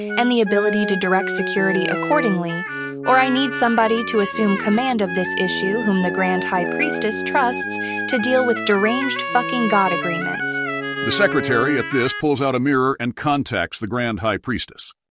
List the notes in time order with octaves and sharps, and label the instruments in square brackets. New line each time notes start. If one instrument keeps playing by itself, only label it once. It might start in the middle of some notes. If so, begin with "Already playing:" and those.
Already playing: [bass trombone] G#3
[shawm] F#5
[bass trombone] G#3 [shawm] G#5
[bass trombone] F#3 [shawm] G#5
[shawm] F#5
G#5
[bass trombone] E3 [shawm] A5
[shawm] G#5
E5
D5
A4
[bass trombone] C#3 [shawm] D4
[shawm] D4
C#4
D4
D4
D4
[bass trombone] F#2 [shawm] C#5
[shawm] D5
C#5
[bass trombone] E2 [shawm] C#5
[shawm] C#5
A4
G#4
[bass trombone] F#2
[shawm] G#5
A5
[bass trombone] E2
F#2
[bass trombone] E2 [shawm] A5
[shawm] G#5
F#5
G#5
[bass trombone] F#2
G#2
[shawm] F#5
[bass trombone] A2 [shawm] G#5
[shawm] F#5
E5
[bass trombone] B2 [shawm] D5
[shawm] C#5
B4
C#5
[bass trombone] E3
[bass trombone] D3 [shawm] C#5
[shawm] E5
F#5
G#5
[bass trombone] C#3 [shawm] F#5
[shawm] F#5
E5
G#4
[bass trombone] C#3 [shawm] G#4
[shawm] F#4
F#4
E4
D4
D4
E4
F#4
G#4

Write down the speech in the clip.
and the ability to direct security accordingly, or I need somebody to assume command of this issue whom the Grand High Priestess trusts to deal with deranged fucking God agreements. The secretary at this pulls out a mirror and contacts the Grand High Priestess.